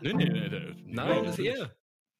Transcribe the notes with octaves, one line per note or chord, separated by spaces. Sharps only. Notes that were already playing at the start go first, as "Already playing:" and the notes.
D3 F3 A3
F3 A3 E4 A4 C5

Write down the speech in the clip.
Nee, nee, nee, nee, Nein, nee, das ist er.